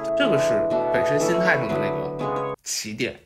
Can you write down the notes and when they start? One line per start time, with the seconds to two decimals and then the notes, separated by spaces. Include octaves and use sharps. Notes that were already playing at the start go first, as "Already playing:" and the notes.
Already playing: C#3 A3 C#4 E4 G#4
0.22 E3 G#3 D4
0.70 B2 A3 D4 F#4
0.96 G#4
1.20 E3 A3 C#4 A4
1.34 C#5
1.45 B4
1.69 D3 F#3 B3 B4
2.19 C#3 G#3 B3 C#5
2.36 C#5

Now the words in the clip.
这个是本身心态上的那个起点。